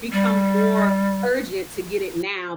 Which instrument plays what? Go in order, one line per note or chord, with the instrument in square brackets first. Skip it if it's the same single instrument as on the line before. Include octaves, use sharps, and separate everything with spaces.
[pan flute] G3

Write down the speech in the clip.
become more urgent to get it now